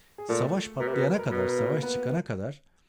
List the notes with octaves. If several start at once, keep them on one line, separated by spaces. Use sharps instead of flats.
G#4
A#2 A3 A4
B2 A#4
C3
B2 B4
A#4
B4
A#4
B2 B4
A#4
B4
A#3 A#4
B3 B4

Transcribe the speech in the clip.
Savaş patlayana kadar, savaş çıkana kadar